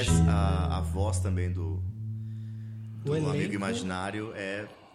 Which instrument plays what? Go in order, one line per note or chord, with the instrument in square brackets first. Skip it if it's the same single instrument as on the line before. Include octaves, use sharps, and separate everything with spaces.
[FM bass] E2
F#2
A2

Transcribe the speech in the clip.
Aliás, a, né? a voz também do, O do elenco- Amigo Imaginário é,